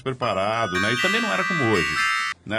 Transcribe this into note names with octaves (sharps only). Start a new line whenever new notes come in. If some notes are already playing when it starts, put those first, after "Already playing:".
D#6
F#6
C#6 G6 G#6 A#6 D7
D6 A#6 B6 E7 F7 G7
A#6 B6 C#7 E7 F7
E6 G6 A6 C7 D#7 F7